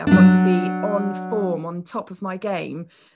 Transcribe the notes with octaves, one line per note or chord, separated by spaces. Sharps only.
F#3 D4